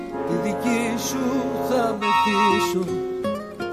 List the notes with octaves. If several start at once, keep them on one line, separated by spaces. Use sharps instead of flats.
F2 C#3
A#5 C#6 D#6 E6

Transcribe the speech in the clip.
τη δική σου θα μεθύσω